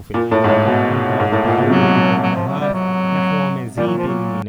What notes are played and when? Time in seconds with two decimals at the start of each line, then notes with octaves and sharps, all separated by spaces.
0.14 A#2
0.31 A2
0.44 G#2
0.49 A2
0.66 B2
1.20 G#2
1.32 A2
1.45 A#2
1.58 B2
1.70 C3 F#3
2.22 F#3
2.35 F3
2.48 F#3
2.60 G3
2.74 F#3
3.77 A#2 G3
3.87 F#3
3.98 F3
4.08 F#3